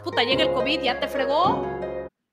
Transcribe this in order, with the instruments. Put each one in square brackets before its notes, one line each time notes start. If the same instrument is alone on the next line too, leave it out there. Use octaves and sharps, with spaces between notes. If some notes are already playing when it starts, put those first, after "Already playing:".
Already playing: [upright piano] G#2
[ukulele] A#4
[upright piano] C#2 C#3 G#3 C#4 F4 [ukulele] C5
[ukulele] C5 D#5
C#5 F5
C5 D#5
A#4 C#5
C5 D#5
[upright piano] C#2 C#3 F#3 C#4 F#4 [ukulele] D#5 F#5
[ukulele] C#5 F5
C5 D#5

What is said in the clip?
Puta, llega el COVID, ya te fregó.